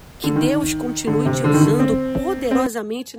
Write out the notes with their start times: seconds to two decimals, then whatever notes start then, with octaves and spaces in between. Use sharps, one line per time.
0.24 D3
0.36 D#3
1.07 D3
1.25 C3
1.44 D3
1.54 D#3
1.61 D3
1.79 C4
2.51 C4